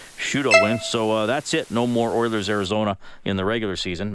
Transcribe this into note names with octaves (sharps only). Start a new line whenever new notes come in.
E5 C7 E7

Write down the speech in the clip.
shootout win. So uh, that's it. No more Oilers Arizona in the regular season.